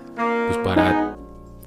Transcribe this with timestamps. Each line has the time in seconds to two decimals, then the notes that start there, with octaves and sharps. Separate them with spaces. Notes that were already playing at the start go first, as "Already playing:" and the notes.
0.18 A#3
0.76 G#3 B3 D#4 G#5